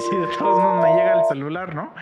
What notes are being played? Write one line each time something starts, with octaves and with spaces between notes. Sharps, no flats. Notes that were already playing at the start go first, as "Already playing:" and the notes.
Already playing: F4 A#4 D5 C6
F4 A#4 D5 A#5
A5
E5
F5
E5